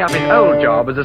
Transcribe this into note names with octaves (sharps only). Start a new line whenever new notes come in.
D3 E3 G3 D4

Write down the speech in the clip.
up his old job as a